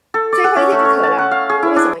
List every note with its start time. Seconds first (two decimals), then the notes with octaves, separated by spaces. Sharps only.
0.14 A4
0.33 D5
0.44 F#5
0.56 C#4
0.72 A3
0.85 C#5
1.03 A5
1.18 F#5
1.31 F5
1.50 G#4
1.63 E4
1.76 D4